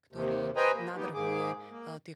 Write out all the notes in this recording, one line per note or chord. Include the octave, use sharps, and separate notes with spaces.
D#2 C3
B4 C5 D#5 G5 G#5 A#5
A#3
A#3 B3 D#4 G4
G#2 A#3 G#4 D6
A#3